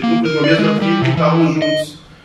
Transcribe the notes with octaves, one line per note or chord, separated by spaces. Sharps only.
A#3
A#4
D5
G#3
G3
C3
E3
D#5